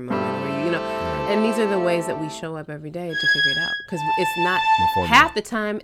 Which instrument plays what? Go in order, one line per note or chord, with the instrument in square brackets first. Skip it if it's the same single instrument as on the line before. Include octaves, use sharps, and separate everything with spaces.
[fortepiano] G2 [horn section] A3 G4 A4 [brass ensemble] C4 E4 A5 [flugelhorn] C5
[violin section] G#6
A5